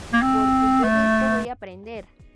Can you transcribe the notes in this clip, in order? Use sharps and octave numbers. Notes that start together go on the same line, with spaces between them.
A#3
C4
A3